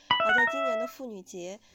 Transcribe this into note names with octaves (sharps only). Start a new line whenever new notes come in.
B5
E5
F#5
A#5
E5